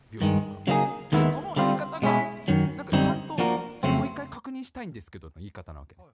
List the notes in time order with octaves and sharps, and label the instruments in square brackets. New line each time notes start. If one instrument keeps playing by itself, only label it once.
[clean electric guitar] G2 D#3 G#3
C#3 F#3 A#3 D#4 G#4
D#2 D#3 G#3 B3 E4
D3 G3 C4 F4
B2 G#3 C#4 E4
F#2 D#3 F#3
F#2 D3 G3 C4 D#4
F3 A#3 D4 F#4 A#4
F2 C#3 F#3 A3 C4